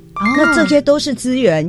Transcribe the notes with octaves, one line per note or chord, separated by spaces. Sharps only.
D6
C7
A#6
F6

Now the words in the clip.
那这些都是资源。